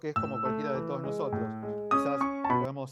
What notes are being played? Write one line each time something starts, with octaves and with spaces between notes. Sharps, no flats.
A2 E6
A3
E3
G#3
A2
G#3
C#4 D#6
C#4 C#6
A5
B2 B5